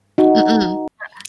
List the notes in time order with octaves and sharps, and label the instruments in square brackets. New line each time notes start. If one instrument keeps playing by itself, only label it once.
[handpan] D#4 F#4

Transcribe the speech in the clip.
gitu. Mhm. Heeh.